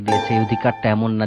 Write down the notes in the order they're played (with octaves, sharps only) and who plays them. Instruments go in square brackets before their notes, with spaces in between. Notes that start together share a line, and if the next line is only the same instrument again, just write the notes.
[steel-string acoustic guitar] G5 A5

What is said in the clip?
দিয়েছে, এই অধিকারটা এমন না